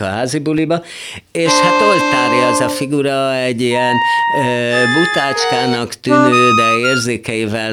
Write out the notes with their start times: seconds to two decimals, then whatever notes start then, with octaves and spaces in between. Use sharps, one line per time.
1.46 D4 C5
2.00 D4
3.71 A#5
4.72 G#4 A6
5.34 A#4 F#5
6.10 D4
6.32 D#6
6.84 F6